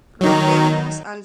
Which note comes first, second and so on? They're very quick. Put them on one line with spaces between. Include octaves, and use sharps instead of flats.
F#3 D#4 D#3